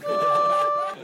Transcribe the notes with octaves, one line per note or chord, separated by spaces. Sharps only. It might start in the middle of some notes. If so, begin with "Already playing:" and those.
D5